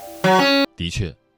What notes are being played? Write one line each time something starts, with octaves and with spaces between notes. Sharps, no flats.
F#3
C#4